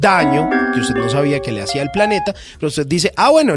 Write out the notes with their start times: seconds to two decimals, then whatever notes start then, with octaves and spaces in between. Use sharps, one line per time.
0.03 C#5 B5
0.19 B3 C4 D#4 E5 F#5
0.51 B3 C4 G4 G6 G#6
0.96 G4 C#5 C#6
1.69 F5
1.97 G#5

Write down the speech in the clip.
daño que usted no sabía que le hacía al planeta, pero usted dice, ah bueno,